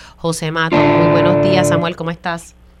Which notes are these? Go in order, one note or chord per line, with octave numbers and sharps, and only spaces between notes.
A2 D3 A3 D4 F4